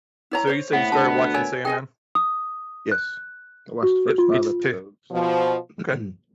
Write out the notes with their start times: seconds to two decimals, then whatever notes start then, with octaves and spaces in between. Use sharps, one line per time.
0.31 E4 C#5 A#5
0.47 C5 C#5
0.73 A2 B3 F#5
0.92 D2 F#4 A5
1.34 A#4 C#5 G#5
1.65 G#4 D#5 G5 G#5
2.15 D#6
2.92 F#6
3.83 F#4
4.18 F4
5.11 B2 F3